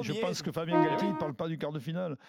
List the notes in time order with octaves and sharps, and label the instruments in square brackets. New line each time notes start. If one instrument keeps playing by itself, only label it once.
[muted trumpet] D#4 [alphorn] F4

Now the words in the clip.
Je pense que Fabien eh Galtier il ne parle pas du quart de finale.